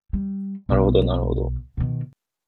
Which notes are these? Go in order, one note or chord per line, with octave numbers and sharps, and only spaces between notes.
G3
B1
B2 D#3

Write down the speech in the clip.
なるほど、なるほど。